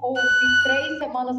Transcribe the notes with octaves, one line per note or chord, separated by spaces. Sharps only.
F#6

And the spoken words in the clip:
houve, três semanas